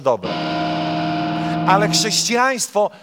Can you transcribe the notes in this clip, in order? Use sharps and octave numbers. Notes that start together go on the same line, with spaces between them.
E3 D#4 E4 C#5 D#5 F5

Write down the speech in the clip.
dobre. Ale chrześcijaństwo